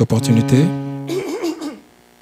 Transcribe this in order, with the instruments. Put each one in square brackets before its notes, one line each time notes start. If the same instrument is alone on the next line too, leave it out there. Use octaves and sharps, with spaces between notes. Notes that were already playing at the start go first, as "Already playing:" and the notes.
[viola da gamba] C#3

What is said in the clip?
opportunité.